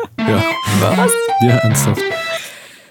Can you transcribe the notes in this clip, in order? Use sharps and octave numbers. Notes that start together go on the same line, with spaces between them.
A3
E4
C6
G#2
F#3
A#4
G5
E5
C#2
G4
E5